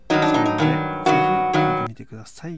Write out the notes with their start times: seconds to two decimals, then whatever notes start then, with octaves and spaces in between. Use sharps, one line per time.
0.10 G2 D#3 F#3 D#4
0.22 D4
0.34 D#4
0.46 D#4
0.58 G2 D#3 F#3
1.06 G2 D#3 F#3 F#4
1.53 G2 D#3 F#3